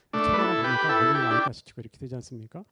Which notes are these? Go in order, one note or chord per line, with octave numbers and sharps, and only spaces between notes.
A3 D4
B4
E4 A4
G4 B4
G4
E4 A4
G4
E4
D4 G4